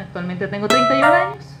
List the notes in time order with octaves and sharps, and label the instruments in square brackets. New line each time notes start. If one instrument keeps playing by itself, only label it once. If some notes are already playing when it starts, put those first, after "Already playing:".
[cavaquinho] E5
[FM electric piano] D5 F5 A#5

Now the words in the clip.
Actualmente tengo 31 años